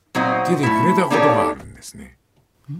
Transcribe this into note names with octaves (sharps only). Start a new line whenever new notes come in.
A#2 F#3 C4 D#4 C5 D#5
A3 E4
A#3 D4 D#4 G4 A4 C#5